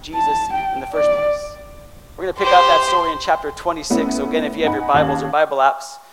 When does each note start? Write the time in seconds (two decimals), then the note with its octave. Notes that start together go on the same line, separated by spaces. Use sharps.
0.14 A5
0.53 G5
0.93 D5
2.41 G4 C5 C6
3.90 A3 B3 C#4 E4
4.65 D#4 F#5 G#5 B5
4.94 D#2 C#4 F5 A5 G#6 F#7